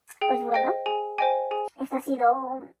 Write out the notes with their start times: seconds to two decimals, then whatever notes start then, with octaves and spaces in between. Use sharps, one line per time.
0.21 G#4 G5
0.54 C5 D#5 G5
0.86 G#4 G#5
1.18 C5 D#5 G5 G#5
1.51 G#4 G#5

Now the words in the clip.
Pues bueno, esta ha sido